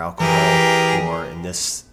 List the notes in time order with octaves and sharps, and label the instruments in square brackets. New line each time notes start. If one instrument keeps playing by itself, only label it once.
[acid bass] E3 [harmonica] G4 G#4 A#4